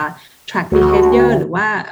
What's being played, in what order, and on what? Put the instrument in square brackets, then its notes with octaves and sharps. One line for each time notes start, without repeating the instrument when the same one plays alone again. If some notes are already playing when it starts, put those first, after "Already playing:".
[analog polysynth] D2 [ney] F#4